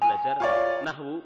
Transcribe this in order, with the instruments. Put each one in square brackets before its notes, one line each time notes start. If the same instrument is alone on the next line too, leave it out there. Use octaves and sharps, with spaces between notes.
[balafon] G#5
[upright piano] F4 C#5 D5